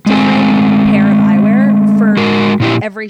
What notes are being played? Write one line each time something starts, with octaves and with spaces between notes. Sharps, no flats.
G#3 A3 C4 G#5
G#3 F#4 A#4
A#2 E4 G4